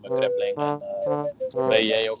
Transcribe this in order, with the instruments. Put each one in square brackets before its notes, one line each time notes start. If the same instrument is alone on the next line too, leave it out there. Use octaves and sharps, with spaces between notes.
[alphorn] C3 [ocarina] B4
[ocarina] C5
B4
[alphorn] D3
[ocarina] D5
[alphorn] D3 [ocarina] C5
[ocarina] D5
C5
[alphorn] C3 [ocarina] B4
[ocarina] B4
C5
D5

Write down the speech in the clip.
met grappling en eh, BJ ook